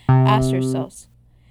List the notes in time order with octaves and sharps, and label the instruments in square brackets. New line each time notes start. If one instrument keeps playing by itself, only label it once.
[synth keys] C3